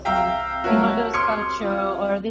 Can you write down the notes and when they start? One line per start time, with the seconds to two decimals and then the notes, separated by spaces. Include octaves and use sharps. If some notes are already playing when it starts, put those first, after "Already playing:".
0.05 E5 F5 G5 A#5 E6
0.64 F#4 A#4 C#5 E5 A5 A#5
1.14 C6 D6 D#6 F6 G#6 C#7
1.62 F4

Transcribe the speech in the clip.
on the mother's culture or the